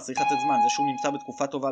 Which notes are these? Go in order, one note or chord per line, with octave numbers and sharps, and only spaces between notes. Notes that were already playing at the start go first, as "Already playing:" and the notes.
G#5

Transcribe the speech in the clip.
צריך לתת זמן זה שהוא נמצא בתקופה טובה